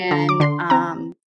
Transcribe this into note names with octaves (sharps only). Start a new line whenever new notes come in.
D3 A#5
D6
D3 C6
C4 A#5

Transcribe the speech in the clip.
and um